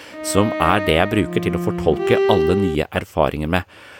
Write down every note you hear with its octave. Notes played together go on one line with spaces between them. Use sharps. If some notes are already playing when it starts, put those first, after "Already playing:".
D#4
F3
G4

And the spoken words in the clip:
som er det jeg bruker til å fortolke alle nye erfaringer med.